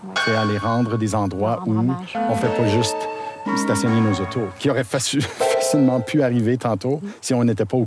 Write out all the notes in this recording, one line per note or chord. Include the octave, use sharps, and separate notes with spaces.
C#6 F#6 G6
A3 B3 F5 F#6
D#4 A4 C#5 D#5 A5
G#3 C#4 D#4 A#4 A#5 B5 C#6
A2 C#5 F#5
A4 A#4 C5 E5 G5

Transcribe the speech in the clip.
c'est à les rendre des endroits Rendre où hommage. on fait pas juste stationner nos autos, qui aurait faci- facilement pu arriver tantôt si on n'était pas au